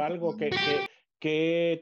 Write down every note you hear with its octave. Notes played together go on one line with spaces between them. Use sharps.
F#4
G4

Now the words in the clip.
algo que, que,